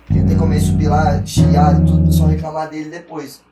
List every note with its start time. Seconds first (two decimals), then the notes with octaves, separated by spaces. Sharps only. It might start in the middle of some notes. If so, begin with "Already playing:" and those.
0.10 G#1 F#2
1.37 E2 D#3 F3 C#4